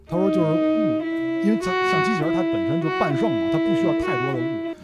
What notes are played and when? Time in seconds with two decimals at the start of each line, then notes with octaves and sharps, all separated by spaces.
0.12 D#4
1.03 E4
1.63 F#4
2.24 E4
2.84 F#4
3.15 E4
4.05 F#4
4.36 E4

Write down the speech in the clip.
他说就是物，因为它像机器人，它本身就半圣嘛，它不需要太多的物。